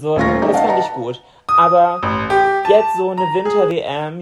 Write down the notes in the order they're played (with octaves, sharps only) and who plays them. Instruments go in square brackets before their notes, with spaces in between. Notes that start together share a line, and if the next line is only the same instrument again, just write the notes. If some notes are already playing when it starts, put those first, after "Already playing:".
[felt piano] D#1 A3 C#4 F4 C#6 A#6
D#4 G4 D5 E5 A#5
D5 D#5 F5 F#5 A5
B4 D#5 F#5 A5 A#5
[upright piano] D#6
A1
G4
A5
A#5
G#4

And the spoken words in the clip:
so, das fand ich gut. Aber jetzt so eine Winter-WM